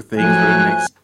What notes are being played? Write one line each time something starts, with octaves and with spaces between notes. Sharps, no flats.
F3 F#3 A3 G#5 F#6